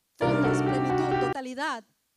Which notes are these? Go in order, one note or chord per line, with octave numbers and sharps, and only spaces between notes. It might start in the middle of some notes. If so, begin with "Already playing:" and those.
C3 D#3 G3 A#3 D4 A#4 D5
F#4 A4
G4
F#4
G4